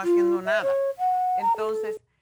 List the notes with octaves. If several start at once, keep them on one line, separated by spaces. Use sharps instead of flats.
F4
E5
C#5
F#5
A#5
A4